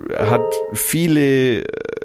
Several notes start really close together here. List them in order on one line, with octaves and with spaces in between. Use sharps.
D#5 A4 G#4 C5 A#5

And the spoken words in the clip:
hat viele äh,